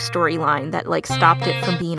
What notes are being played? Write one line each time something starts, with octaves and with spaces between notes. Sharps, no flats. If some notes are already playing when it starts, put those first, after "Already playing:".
Already playing: A#2 A#3
C3 C4
A#3
A#3